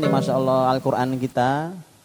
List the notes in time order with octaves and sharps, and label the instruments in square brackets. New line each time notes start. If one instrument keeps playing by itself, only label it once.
[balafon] D#3 F3 G#3 G4 B4 C#6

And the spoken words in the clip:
nih Masya Allah Al-Quran kita,